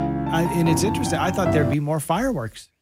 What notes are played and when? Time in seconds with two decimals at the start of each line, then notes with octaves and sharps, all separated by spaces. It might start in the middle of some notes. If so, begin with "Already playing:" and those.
Already playing: C#2 C#3 E3 F5
0.26 A5
0.45 A#5
0.65 G1 F2 C#3 E3 A#5
0.86 A5
1.06 G5
1.46 G1 G2 E3 E5
1.54 D5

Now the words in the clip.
and it's interesting. I thought there'd be more fireworks.